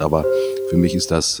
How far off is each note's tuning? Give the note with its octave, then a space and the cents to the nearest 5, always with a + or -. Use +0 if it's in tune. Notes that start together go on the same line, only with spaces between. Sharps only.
G4 +0 C5 +0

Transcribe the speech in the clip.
aber für mich ist das